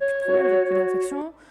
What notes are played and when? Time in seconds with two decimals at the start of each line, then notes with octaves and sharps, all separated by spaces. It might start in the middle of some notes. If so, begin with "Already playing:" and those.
Already playing: C#5
0.26 F#4
0.66 F#4